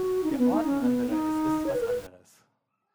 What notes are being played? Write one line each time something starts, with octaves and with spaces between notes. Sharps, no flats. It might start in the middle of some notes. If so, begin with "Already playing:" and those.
Already playing: F#4
D#4
C#4
B3
D#4
C#4
B3
D#4
C#5
B4
A#4
B4